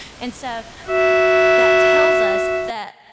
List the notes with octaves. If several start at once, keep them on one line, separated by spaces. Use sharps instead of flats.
F#4 E5